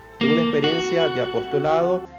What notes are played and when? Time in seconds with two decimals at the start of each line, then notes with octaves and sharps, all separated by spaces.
0.21 A#3
0.64 F#4